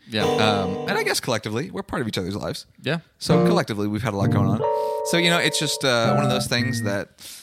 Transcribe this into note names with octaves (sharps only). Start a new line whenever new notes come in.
D3 D#3 G#3 B3 D#4
A#2 F3
G#2 B2 D3 A#3 D4
A4 B4 C#5 D5 A#5
C3 G#3 D5 F5 F#5 E6
A2 A#3 A#6